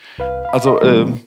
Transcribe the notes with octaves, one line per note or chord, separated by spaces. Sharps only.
C2 B4 F5
F5 B5
D#5 A#5
C#3 E3 G3 A3 C4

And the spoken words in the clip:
Also, äh,